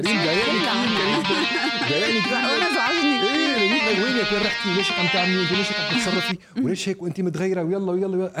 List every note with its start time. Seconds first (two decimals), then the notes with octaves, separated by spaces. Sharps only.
0.06 G#3
0.15 G3
0.24 A#3
0.33 G3
0.42 F3
0.60 G3
0.87 F3
0.97 D#3
1.06 D3
1.25 G3
1.33 G#3
1.43 A#3
1.88 D4
2.06 F4
2.25 G4
2.43 F4
2.56 G4
2.62 G#4
2.73 G4
2.86 G#4
2.98 G4
3.35 G4
3.46 F4
3.59 F4
3.71 D#4
3.80 D4
3.88 A#3
3.98 G#3
4.43 A#3
4.80 G4
4.90 F4
4.98 D4
5.08 C4
5.16 A#3
5.54 G#3
5.90 A#3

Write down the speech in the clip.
كريم ضايقني كثير. كريم ضايقني كثير وأنا زعجني كثير إيه وينك؟ وين رحتي؟ وليش هيك عم تعملي وأنت ليش هيك عم تتصرفي؟ وليش هيك؟ وأنت متغيرة؟ ويلا ويلا, ويلا.